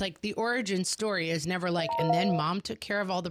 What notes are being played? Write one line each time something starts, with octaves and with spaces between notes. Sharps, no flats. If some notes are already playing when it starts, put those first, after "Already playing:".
E5
A#5
B4
F5